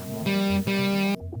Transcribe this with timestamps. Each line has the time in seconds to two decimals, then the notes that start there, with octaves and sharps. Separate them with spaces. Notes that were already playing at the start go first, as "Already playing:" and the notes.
0.26 G3
0.67 G3